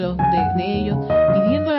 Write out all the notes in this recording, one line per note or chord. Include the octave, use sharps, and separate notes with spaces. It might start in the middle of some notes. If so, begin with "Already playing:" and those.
C#2
C#3 F#3 G#5
F#2 F#5
F#3
D#2
C#3 G#3
D#2 D#5
C#3 F#3
F#2